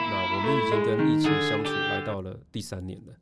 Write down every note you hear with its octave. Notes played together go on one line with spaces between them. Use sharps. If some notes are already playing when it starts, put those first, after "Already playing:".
Already playing: A#3 E4
A3
G#3
D#3
D3 G#4
G4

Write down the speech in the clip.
那我们已经跟疫情相处来到了第三年了。